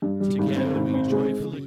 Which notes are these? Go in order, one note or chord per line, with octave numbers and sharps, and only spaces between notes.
G2
G3
G#1
C4
G#1
C4
G#3